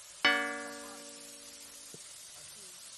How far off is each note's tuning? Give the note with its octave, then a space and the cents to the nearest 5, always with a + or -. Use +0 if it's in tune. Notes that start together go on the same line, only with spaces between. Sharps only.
A#3 +0 D4 -40 F#5 +0